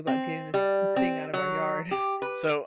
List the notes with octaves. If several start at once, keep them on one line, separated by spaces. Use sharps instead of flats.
C4
G3
C4
F#3
G4
B4